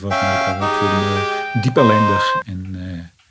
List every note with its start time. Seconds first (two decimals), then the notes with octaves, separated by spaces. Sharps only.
0.11 C#4 E5 F5 G5
0.61 G#3 D#4 G4
1.16 G5
1.77 D#4 C5